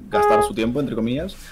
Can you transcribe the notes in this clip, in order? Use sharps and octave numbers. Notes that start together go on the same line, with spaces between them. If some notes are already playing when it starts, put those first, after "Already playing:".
G#4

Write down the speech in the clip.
gastar su tiempo, entre comillas,